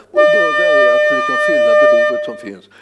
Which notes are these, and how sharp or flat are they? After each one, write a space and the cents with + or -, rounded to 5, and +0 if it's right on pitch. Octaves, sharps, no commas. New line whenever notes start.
D5 +40